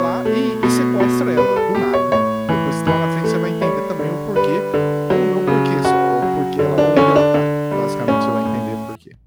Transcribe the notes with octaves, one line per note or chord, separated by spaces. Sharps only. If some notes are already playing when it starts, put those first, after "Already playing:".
Already playing: B2 C#5
A3
B2
B2
G3 B4
A4
B2 G4
C#5
A2 C#5
E3
E3
A3
G3 C#5
D3
G3 B4
D3
F#3
C#3
C#3 F#4
F#3
D3
D4
D3 C#4
D4
D3
G3
A2 C#4
A2